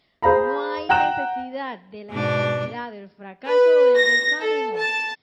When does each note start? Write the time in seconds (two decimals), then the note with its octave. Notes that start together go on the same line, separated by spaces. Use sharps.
0.22 G#4 C5 F5 A#5 B5
0.89 F#5 G5 A#5 F#6 E7
2.10 G#2 B2 D4
3.46 B4
3.95 A#6
4.41 A4
4.76 A5